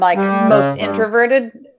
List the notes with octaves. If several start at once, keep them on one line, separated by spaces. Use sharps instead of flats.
G3
C#3
G2